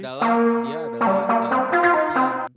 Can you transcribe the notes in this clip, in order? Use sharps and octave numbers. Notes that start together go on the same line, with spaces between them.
A#3
A#3
G3
A#3
C4
F4
F4
D#4
C4